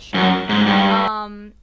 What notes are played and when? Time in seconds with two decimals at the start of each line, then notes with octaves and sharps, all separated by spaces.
0.14 F#2
0.49 G#2
0.66 G2